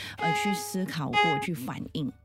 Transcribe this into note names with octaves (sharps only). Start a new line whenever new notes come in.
G#4
G#4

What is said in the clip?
而去思考过去反应。